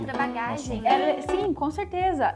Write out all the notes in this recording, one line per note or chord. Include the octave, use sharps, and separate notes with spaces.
B3 E4
D4 F#4
D4 F#4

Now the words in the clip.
outra bagagem, né? Ela- sim, com certeza.